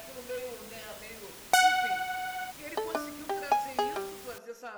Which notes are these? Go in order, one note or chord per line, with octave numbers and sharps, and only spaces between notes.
F#5
A4
D4
G4
G#5
G#4
G3